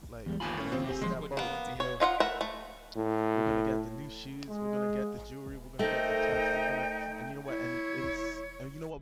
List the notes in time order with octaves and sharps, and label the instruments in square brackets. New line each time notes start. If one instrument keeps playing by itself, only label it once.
[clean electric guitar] E2 G3 G#3
[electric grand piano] G1 D#2 F4 [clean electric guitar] G#5 B5
[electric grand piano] A2 C#4
[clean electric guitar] D#2 G#2 F4 [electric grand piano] C4
[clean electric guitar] G4 F#5 G#5
[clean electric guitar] D2 F3 [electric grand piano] G#3 C6
[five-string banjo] A#3 B3
C#5
D#4 F4 E5 F#5
A3 A#4 B4 E5 F#5
A3
[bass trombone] A2
[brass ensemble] G#3
[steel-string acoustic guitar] A3 [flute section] D#4 G5 G6 [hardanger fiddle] A#4 C5 [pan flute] D#5
[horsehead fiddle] E4 [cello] C#5